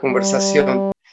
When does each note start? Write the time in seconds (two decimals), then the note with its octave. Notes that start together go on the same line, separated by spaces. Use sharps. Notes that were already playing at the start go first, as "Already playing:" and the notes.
0.09 G3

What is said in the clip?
conversación.